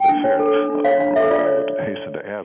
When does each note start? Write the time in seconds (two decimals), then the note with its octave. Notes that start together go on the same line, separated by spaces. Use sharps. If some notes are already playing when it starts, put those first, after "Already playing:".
Already playing: G5
0.09 D4
0.24 C#5
0.40 A4
0.54 D4
0.70 D4
0.84 C#5 F5
1.00 D4 F5
1.16 A4 E5
1.30 F4 D5
1.46 C#5